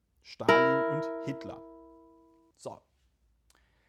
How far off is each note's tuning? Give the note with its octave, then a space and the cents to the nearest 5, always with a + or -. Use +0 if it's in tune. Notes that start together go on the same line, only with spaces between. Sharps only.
E4 +0 A#4 +0